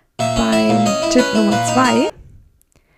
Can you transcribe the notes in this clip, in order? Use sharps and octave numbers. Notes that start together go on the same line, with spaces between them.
A#2 E5
C#4
E4 E5
A#2
C#4 D#5
E4
C#4 B4
E4
A#2 B4
D#4
D#4 A#4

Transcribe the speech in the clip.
beim Tipp Nummer zwei.